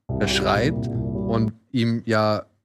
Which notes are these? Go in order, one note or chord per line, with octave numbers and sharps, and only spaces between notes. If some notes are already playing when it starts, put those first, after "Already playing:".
C2
G3
A#2
C2
C2
G3